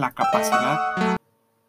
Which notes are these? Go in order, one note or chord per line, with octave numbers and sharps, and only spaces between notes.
G5 E6
A3 D#5
F#5 C#6 D#6 E6 F#6
F#3 A3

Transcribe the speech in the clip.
la capacidad